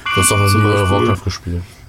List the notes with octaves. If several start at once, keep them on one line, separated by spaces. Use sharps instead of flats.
C#6 D6 F#6 C7 D7 F#7